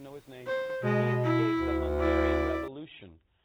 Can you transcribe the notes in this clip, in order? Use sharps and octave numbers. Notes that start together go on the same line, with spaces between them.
C5
B2 G#3 D#5
E4
D2
E4 D5